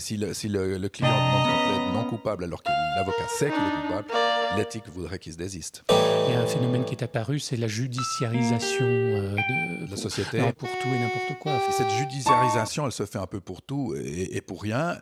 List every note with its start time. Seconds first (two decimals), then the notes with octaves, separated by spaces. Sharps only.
1.02 C3 D4 D#5 G5 A#5
1.45 B3 C#4 B4
2.66 F5
3.08 A#4
3.47 D4 D#4
4.09 A#3 D5
5.89 A2 E3 G3 D#4
7.98 E6
8.34 A#3
8.62 G4
9.38 G5
10.64 F#4
11.46 G4
12.26 D#4 A5 C#6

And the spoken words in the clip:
Si le, si le, client demande qu'on plaide non coupable alors que l'avocat sait qu'il est coupable, l'éthique voudrait qu'il se désiste. Il y a un phénomène qui est apparu, c'est la judiciarisation euh, de la société. pour tout et n'importe quoi. Cette judiciarisation, elle se fait un peu pour tout et, pour rien.